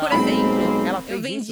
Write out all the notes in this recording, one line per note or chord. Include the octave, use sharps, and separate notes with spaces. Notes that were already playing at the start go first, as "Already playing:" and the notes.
B1 G#3 A#3 C4 B5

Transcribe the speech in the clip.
por exemplo, Ela fez eu isso?